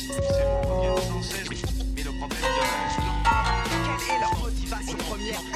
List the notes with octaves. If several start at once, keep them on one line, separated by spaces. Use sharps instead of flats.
C#5
C4
G#4
C6
F#3
G#3
B4 C5 A#5
B3 D4 G#5
C#4 A4 A#5
A#3 F#4 G#5
A#3 C4 E4 C#5
A5